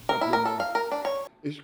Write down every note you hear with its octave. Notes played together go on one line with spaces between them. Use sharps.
A#4
E4
A#4
A4
F5
A#4
D4
C#5